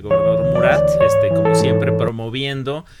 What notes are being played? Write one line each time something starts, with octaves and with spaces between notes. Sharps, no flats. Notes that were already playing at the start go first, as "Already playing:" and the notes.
Already playing: D2
E3 C#5
D2
D5
D2
G#2 C#5
E3
A4
G#2